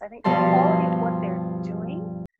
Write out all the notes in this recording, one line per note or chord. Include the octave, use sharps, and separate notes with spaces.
G2 B2 F3 G3 A5 C6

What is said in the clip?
I think the quality of what they're doing,